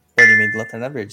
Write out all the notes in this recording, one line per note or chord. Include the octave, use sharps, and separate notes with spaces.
A6 B6 C7